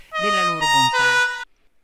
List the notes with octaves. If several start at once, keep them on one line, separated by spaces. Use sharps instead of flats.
D#5
A#5
B4